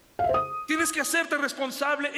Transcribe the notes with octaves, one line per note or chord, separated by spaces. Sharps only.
F5
E5
C5
D#6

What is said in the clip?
Tienes que hacerte responsable.